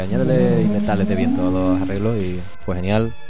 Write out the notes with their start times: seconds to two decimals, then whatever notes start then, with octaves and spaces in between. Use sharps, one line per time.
0.09 F#3
0.22 D#3
0.36 F#3
0.49 E3
0.62 G#3
0.76 G#3
0.89 F#3
0.99 G#3
1.09 A3
1.18 B3
1.29 C#4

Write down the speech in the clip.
añádele y metales de viento a los arreglos y fue genial.